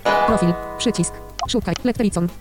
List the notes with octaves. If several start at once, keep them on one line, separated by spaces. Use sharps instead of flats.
E3 G#3 B3 D4 B4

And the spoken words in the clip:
Profil. Przycisk. Szukaj. Lettericon.